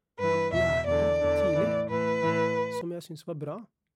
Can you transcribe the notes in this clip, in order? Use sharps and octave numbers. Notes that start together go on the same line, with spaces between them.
G2 E3 B4
E2 B2 E5
E2 D3 D5
E2 D3
A2 E3
A2 E3 B4
A2 E3